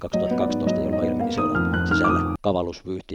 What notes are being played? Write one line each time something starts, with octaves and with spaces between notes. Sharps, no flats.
F#3 D#5
B3
D5
G#2
F#3 D#5
G#2
D#5
B3
A#3 F5
D#3 D#6
F2 F6
F2 F#6
D#3 F6
D6
F2 D#6